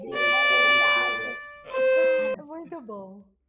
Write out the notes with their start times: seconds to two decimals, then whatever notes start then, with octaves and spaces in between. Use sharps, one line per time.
0.14 D5
1.72 C5